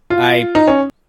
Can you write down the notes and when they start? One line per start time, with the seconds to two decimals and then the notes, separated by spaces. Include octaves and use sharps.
0.10 F4
0.55 D#4
0.67 C#4